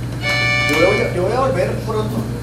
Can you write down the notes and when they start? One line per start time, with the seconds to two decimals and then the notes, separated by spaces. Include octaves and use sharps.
0.22 D5 F#5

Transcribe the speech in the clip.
Yo voy, a, yo voy a volver pronto.